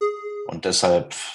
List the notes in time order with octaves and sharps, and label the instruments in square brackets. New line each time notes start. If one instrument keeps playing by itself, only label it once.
[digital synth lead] G#4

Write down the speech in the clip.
Und deshalb